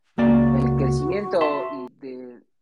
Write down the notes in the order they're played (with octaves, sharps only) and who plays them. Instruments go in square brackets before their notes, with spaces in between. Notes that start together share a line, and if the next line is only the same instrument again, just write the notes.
[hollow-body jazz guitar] C#2 A#3 D5 [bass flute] F#4
[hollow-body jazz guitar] E5 A5 C6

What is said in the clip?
el crecimiento y de,